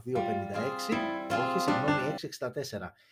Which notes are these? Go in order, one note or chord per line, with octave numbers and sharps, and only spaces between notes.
G3 F4
C4 F4 G#4
G3 E4
C4 F4 G#4
G3 D4
D4